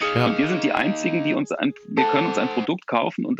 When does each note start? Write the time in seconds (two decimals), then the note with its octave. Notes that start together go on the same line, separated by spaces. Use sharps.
0.01 D#4 G#4 F5 D#6 C#7
1.97 A4 C5 F#5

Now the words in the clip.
Ja. Und wir sind die einzigen, die uns ein, wir können uns ein Produkt kaufen und